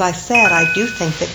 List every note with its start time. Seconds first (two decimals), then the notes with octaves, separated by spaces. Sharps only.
0.35 D#7
0.45 F#6
0.56 D#7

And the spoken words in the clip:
I said, I do think that